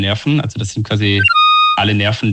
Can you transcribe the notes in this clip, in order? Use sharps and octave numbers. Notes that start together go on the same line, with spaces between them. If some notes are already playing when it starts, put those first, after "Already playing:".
G6
F7
F6
D#6